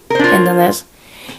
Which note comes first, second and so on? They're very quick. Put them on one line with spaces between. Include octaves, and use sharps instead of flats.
A#4 C5 D4 F4 C#5